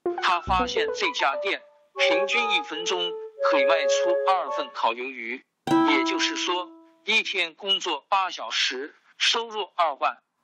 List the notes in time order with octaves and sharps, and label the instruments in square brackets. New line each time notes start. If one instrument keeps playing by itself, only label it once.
[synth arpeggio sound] F4
F#5
E6
B1
B3
A4
B4
B5
A5
D5
[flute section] G4 C#5 G#5 C#6
A#4 G#5 D#6
A4
G#4 C#5
C#5 D5 A5 C#6
[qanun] E4 G5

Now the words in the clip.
他发现这家店平均一分钟可以卖出二份烤鱿鱼，也就是说一天工作八小时，收入二万。